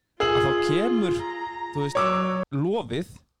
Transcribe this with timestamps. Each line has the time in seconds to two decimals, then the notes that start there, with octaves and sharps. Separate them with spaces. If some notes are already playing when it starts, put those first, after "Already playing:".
0.20 F4 G#4 E6 F#7
1.23 A#5
1.95 F#3 C#5 D6 E6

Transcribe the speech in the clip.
að þá kemur þú veist, lofið